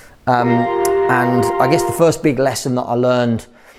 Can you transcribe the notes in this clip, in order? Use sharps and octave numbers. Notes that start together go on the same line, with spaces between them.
F4 G4 A#4 F5 A#5 C6